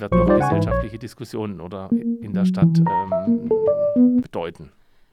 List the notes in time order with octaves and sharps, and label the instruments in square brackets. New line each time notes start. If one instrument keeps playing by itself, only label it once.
[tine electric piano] A#1 F3 F#3 C5 C#6
G3 D#4 F4 G4 C5 D5
C#3 F#5 G#5 C#6
G#2 E3 E4
A#1 C#5
[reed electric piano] A#3
F#3
E3
A#5
E5
A#3
A4
D5
B3